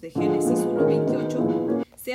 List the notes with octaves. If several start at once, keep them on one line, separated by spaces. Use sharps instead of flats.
D3 F3 G#3
A#2 F3 G#3 B3
D#3 G#3 C#4 F#4 A#4
D#3 G#3 B3 D#4
A#2 F3 G#3 B3 E4
A#3 C#4 F#4